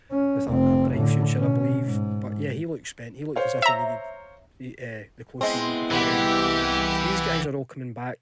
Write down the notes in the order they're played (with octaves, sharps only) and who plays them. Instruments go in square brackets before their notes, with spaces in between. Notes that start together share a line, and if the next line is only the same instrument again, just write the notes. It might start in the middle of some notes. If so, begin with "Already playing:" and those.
[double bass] C#4
F1 C4
A2 D3
B2 C#4
G#2
[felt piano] C5 C#5 F5
[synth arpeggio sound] E5 A#5
[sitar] G#3 C4 [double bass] B3 E4
[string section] C2 G4 F#5 [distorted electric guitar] E3